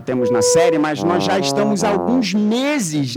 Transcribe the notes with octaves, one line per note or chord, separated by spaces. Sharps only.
B4
G2
C#3
F2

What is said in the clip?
temos na série, mas nós já estamos há alguns meses